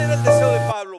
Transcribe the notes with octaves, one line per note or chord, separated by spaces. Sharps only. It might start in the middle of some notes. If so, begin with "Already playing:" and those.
Already playing: A#2
D5